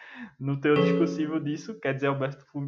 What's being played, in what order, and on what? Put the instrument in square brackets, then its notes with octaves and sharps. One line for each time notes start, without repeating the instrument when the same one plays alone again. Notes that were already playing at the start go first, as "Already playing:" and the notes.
[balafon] F3 C#4 G#4 A4 B4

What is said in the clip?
no teu discursivo disso, quer dizer Alberto